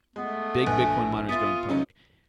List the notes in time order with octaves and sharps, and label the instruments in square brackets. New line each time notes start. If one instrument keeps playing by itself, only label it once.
[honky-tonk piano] G#3 [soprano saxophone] A3 [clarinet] B3
[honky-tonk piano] A#1 [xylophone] B4 G#5 F#6
[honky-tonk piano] B3 [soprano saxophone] F4 [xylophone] E5 A6 B6 [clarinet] D#6
[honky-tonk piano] C#3 C#4 D#4 [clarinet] F#3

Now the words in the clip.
big Bitcoin miners going public,